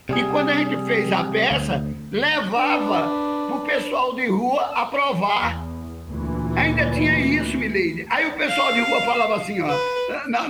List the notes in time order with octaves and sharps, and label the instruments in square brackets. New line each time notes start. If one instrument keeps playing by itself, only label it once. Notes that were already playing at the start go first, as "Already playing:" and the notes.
[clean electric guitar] C3 G3 G#4
D2
[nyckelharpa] D4 B4
[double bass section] E2
D2 A#2 E3
[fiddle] F5
B4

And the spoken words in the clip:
e quando a gente fez a peça, levava para o pessoal de rua aprovar. Ainda tinha isso, Milady. Aí o pessoal de rua falava assim, ó, não,